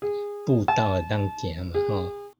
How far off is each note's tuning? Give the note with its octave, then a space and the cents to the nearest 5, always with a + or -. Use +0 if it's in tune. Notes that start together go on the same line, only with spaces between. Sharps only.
G#4 -20
A5 -30
G#4 -35